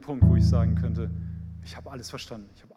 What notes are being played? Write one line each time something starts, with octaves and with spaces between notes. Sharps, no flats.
E2 A2 E3 G3